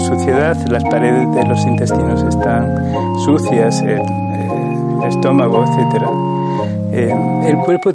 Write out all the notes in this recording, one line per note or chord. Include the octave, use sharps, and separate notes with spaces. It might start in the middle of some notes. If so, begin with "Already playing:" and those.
Already playing: F#2 F3 C4 F4 F#5
F2 D#3 A#3 C#4
D#3 A#3 D#4 F#5
G#2 D#3 G#3 G#5
D#2 C#3 F3 A#3 D#4 A#4
F2 C#3 F3 A#3 C#4 C5
G#2 F#3 C#4 F4 A#5
C#3 F3 G#3 C4 G#5
G#2 F#3 C#4 G#5
C3 D#3 A#3 C#4 F4
C3 F#3 C#4 F4 G#5
C3 D#3 A#3 A#5
C#3 F#3 C#4 F4
G#2 F3 G#3
C3 F3 A#3 D#4 F#5